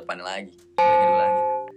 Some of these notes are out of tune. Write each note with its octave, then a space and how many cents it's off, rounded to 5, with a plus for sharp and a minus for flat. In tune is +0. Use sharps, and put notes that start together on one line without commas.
C5 +0 A5 -40